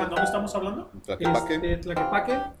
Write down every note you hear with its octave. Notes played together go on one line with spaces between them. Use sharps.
B2 G4 F5 F#5
F3 E4 G4 A#4
E3 G3 C4 F4
G4